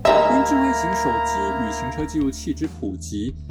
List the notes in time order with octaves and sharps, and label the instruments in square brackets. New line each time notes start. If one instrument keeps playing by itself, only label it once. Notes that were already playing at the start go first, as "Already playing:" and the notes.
[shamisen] G#3 D#4 E5 [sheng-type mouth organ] A#3 E4 A#5